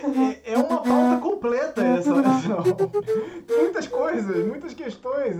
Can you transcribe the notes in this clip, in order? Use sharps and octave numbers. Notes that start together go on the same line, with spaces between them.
C4
B3
B3
B3
A#3
B3
D4
C#4
C4
F#4
G4
G#4
A4
A#4
B4
A4